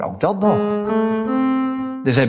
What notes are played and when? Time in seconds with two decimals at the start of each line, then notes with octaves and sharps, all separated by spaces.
0.44 G#3
0.86 A3
1.26 C4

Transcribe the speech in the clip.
ook dat nog. Dus hij